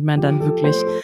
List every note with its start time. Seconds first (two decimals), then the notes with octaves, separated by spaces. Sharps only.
0.17 F3 G4
0.40 F3 A4
0.64 A3 C5
0.87 A4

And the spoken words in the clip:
man dann wirklich